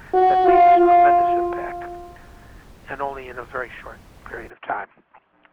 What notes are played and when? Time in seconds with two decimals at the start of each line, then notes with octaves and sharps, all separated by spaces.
0.14 F#4
0.46 F4
0.78 F4